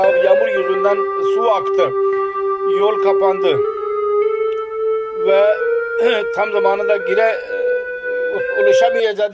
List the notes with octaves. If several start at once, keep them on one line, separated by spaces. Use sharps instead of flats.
C5
C#5
C5
G4
G4
G4
G#4
A4
G#4
A4
B4
A#4
B4
B4
C5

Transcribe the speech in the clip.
yağmur yüzünden su aktı. Yol kapandı. Ve tam zamanında gire e, ulaşamayacak